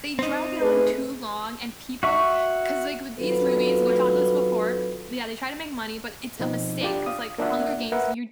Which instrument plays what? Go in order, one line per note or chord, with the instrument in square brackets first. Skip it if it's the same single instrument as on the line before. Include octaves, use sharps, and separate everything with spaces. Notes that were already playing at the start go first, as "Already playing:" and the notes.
[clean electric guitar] C4 D#4
[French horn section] A3 G#4 B4
[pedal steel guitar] F#4 E5 C#6
[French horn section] D#3 F#3 C4 F4 A4 B4
[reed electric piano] B2 F3 C4 D#4
D4 F4 G4 D5
F5 D#6
A#3 D4 F4 E5 F#5
A#4 B4 E5 F#5